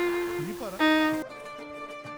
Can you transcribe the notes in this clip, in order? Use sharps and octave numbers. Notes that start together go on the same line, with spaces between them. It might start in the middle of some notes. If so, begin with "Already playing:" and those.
Already playing: F4
D#4